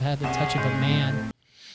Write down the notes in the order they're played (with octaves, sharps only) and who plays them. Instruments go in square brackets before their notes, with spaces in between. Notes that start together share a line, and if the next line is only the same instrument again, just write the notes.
[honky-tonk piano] C2 C3 E7 [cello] C#4 G#4 [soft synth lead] F#5
[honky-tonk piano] G#2 [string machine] A3 C4 [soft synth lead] G6
[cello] A2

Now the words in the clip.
had the touch of a man.